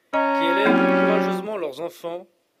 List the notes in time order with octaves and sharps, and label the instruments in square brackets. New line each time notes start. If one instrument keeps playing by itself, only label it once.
[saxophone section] C#4 [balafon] D#5 [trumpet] A#5
[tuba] F#3 [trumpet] G3 [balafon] A#3 C4 E4